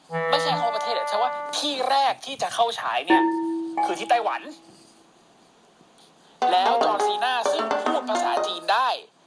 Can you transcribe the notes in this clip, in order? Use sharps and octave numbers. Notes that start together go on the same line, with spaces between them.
E3
D4
E4
G#5
B3
A#3
D#3
G#4
D5
A3
D4
B3
F4
D#5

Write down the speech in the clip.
ไม่ใช่เข้าประเทศอะใช่ว่าที่แรกที่จะเข้าฉายเนี่ยคือที่ไต้หวันแล้วจอห์นซีนาซึ่งพูดภาษาจีนได้